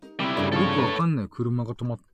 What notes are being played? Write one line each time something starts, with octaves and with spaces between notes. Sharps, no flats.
C3 G3 E4
G2 C#3 F#3 A3
C3 F3 F4 A4 C#5
B4